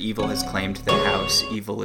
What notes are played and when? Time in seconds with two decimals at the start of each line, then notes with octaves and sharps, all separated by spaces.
0.20 D1 C4 C#5 F#5
0.89 B2 D3 G#3 C#5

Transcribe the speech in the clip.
evil has claimed the house, evil